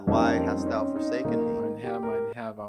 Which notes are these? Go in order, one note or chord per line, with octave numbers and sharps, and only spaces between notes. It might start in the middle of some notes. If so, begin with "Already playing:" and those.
F2 D#3 G3 A#3 C#4 D#4
C4
D#4
C#4
D#4
D#3 A#3 D#4
G4
A#4